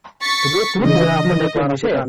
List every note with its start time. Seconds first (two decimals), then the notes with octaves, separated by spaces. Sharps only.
0.21 C#6 A6 B6
0.84 C#3 E3 D4 D#5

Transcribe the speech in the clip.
dulu dulu buat mendeklarasikan.